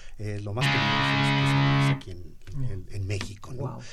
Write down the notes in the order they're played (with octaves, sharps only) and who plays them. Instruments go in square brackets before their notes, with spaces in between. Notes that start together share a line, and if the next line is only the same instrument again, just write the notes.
[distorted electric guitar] C#3 G#3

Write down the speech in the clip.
eh, lo más peligroso es que se realiza aquí en, en- en México, ¿no?